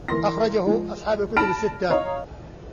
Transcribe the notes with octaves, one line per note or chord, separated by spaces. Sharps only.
E3 A#4 C6 A#6
F3 G#3
A5 B5 F6 A#6 D7
C#5 D#5 F5 A#5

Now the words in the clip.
أخرجه أصحاب الكتب الستة.